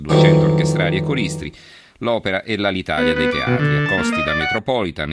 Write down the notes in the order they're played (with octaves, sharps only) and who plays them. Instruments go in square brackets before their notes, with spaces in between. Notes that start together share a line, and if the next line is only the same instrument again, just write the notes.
[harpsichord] F2 D#3 E3 F#3 G3
[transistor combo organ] B3
B3
D6
B2
D3
A5
A#3
D#5
D5
F#5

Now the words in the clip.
200 orchestrali e coristi. L'opera è l'Alitalia dei teatri, a costi da metropolitan